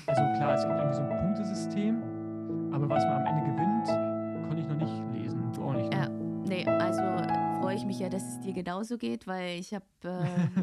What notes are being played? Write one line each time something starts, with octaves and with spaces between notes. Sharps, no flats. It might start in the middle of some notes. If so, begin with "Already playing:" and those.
E5
A2 F#5
D5
E5
E3
E5
D5
A2 E5
E3
A2
E3
E5
A2 F#5
A5
E3
G#5
A2 E5
E3
A2
E3
A2 D5
E3
A2 E5
F#5
E3
G#5
B2